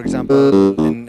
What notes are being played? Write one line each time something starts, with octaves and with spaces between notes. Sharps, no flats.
F1
C#3
G2
D#2